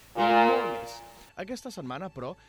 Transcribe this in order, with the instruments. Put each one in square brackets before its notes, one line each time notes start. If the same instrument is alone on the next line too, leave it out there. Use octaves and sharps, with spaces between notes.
[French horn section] A#2